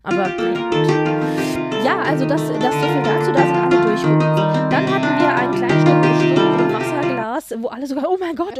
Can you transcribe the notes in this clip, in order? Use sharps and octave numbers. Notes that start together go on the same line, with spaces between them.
F4
G4
A#3 A4
F4 A#4
D#3 A4
D#3 G4
F3 F4
C4
C3 G4
F4
G3 A4
C4
D#3 G4
D#4
A3
D4
A4
D3
A#4
F4
A#3 A4
D4
F3 G4
F4
A3 F4
C4
D#3
D#4
G3
C4
C3
C3
D4
F4
G3
G3
D#3 G4
A#3 F4
C3 G4
C3 G4
G3 A4
C4
F4
C3
G4
F4
G3 F4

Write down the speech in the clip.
Aber naja, gut. Ja, also das, das so viel dazu, da sind alle durchgeimpft. Dann hatten wir einen kleinen Sturm, Sturm im Wasserglas, wo alle sogar, oh mein Gott,